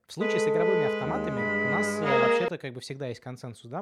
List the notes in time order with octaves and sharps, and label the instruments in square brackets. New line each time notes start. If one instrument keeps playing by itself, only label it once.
[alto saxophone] G#3 [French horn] A4 [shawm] B4
[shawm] B4
[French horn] D#2
[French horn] G2 [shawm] B5
[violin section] A#3 [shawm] G#4